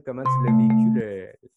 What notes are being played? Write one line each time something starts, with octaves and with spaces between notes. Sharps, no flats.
C3 C6
A3
A3